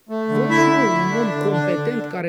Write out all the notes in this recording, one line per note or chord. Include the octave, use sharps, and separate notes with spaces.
A3
D3
D3 E4 E5
A3
D3
D4
D3
D4
D3
D3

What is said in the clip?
văd și eu un om competent care